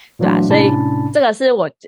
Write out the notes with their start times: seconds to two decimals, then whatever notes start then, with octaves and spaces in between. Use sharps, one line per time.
0.19 A#2 E3 F#3 A3 D4 F4
0.49 A2 C3 C#4 D4 A5 B5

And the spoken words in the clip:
对啊，所以。这个是我